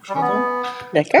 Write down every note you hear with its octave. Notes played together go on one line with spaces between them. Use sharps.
G3
C#4
B3